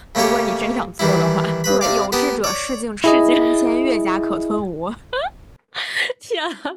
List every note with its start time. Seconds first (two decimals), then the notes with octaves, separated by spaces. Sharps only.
0.15 C#3 A3 A#3 C#4 G4 C#5
0.99 D#3 E3 G3 E4
1.64 G2 B4 B5
1.81 C3 D5 F5 D6
2.12 B3 G4 A#4 A5 D#6
2.44 C#5 D5
3.04 E4 G#4 D#5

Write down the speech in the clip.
如果你真想做的话，对，有志者事竟成，三千越甲可吞吴。天啊！